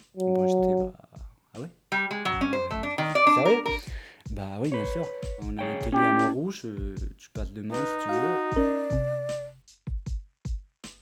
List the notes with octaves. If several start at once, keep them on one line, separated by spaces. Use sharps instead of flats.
F#3
G3
G#3
F#3
C#4
C5
A3
D4
D#3
D5
D4
A#4
A#4
B4 C#5
G#4 C#5 G5
C#4 D4 E4 G4
D#4 B4
F#4 F5
C#4 A#4 D5
C3